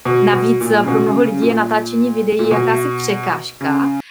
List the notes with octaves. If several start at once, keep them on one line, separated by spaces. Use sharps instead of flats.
B2
B2
A#2
C#3
B2
C#3
C#3
A#2
A#2
B2
C#3